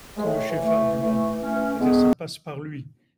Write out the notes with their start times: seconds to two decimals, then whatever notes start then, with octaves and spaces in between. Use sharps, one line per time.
0.18 G#3
0.24 A2 A3
0.50 E3
0.62 A3
0.76 E3
1.02 E3 A3
1.28 E3
1.41 A3 C#4
1.55 E3
1.80 D3 G#3 B3